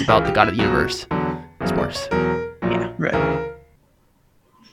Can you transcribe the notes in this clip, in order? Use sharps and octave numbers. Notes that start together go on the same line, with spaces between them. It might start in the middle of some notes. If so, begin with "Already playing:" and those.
C#2 C#3 E3 A#4
G4
E4
C#2 B2 F#3 F#4
E2 D3 F#3
F#1 E2 C#3 F#3
D5
C#5
E2 B2 F#3 A#4
A#1 A#2 F#3
D2 C#3 E3 A#4